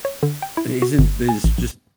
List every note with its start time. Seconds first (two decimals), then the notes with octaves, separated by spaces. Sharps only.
0.05 C#5
0.23 D3
0.42 G5
0.57 E4
0.82 F#4
0.99 G1
1.29 G#5
1.44 A1
1.58 A#1